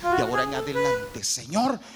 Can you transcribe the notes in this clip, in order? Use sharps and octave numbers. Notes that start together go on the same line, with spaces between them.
F4
F#4
G#4
A4
B4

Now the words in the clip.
De ahora en adelante, Señor,